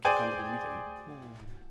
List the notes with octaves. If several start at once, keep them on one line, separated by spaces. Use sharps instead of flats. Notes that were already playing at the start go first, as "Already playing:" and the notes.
G#4 C5 D5 G5 G#5